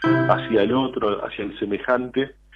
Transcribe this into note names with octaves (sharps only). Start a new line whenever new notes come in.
C3 E4 G6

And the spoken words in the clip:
hacia el otro, hacia el semejante,